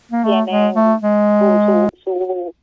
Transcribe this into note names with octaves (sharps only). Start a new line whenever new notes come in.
A#3
A3
G#3
A3
G#3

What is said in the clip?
tienen su, su, su,